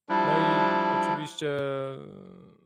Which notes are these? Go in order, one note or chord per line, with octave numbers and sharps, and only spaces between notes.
F3 G3 D4 E4